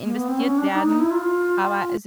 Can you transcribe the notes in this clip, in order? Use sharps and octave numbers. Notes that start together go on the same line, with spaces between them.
A#3
B3
C4
C#4
D4
D#4
D#4
E4
F4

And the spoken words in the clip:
investiert werden, aber es